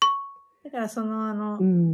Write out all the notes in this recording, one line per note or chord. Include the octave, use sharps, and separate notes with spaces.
C#6